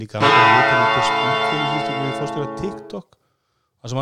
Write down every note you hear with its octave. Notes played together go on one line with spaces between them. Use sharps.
A2 C#3 A4 F5